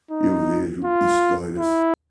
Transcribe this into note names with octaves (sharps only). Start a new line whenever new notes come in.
D#4
F4
E4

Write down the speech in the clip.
eu vejo histórias